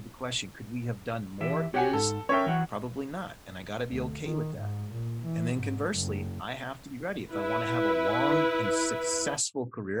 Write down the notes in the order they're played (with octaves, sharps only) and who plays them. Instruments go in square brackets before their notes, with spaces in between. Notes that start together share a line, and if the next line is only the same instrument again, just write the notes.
[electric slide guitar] E3 G4 E5
[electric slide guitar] F#4 C#5 [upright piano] G4 F#5 G#5
[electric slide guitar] G#2 [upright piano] A4
[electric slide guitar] C#4 A4 A#4 [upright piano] C#5 E5 G5
[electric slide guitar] E3 F#3 F#5
[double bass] D2
D#3
G#2
A#2
E3
G#2
F#1
[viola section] E4 B4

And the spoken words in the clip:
the question, could we have done more is probably not. And I got to be okay with that. And then conversely, I have to be ready if I want to have a long and successful career.